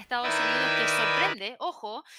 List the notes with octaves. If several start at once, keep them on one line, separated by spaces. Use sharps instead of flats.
D#3 D#4 E4 B4 D5 E5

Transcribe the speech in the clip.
Estados Unidos que sorprende, ojo,